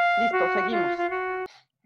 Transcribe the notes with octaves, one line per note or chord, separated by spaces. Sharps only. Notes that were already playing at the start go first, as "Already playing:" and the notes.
Already playing: F5
F#4
F4
F4
F#4